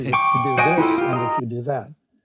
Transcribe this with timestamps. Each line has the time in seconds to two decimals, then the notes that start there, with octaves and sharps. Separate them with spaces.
0.13 G5 C#6 D6
0.58 F#4 C5 D#5 G5 G#5
0.78 E4 F4 A4
0.98 F4 G4
1.13 D#5 A#5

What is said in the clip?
you if you do this and if you do that.